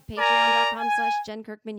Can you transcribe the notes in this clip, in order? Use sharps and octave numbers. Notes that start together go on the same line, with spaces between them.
A#4 D5 G#5 A#5
G#5